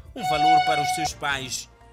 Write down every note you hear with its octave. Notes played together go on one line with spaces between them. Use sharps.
F#5